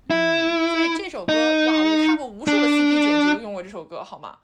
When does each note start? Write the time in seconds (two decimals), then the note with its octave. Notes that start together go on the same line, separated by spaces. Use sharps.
0.11 E4
1.29 D#4
2.48 D4